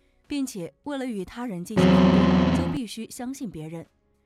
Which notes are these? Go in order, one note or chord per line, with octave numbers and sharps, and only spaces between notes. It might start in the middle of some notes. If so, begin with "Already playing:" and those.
E2 F#3 C4